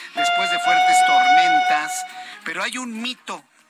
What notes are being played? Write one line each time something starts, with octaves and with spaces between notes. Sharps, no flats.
F5
F#5